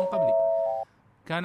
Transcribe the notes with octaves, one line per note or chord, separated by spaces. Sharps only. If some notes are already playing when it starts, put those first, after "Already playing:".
Already playing: C#5 A#5
E5
C#5
G5